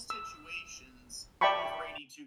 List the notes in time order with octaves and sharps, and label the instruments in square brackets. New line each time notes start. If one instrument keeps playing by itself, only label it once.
[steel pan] E6
D5 E5 G5 A5 B5 C#6